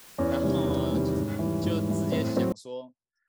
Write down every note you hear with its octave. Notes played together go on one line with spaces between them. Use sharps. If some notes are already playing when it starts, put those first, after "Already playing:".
E2 C#4
C3 D#3 G3
E2
C3 D#3 G3
G#2
E3 G3
G#2
E3 G3
A2 C4
F#3 C4